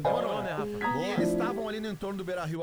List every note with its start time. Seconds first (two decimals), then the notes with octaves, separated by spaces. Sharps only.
0.05 C5 D5 D#5 F5 G#5 B5
0.58 G#3
0.81 B3 A#5 D#6 G#6 B6
1.17 F3 A3 C4 D4 E4
1.47 G4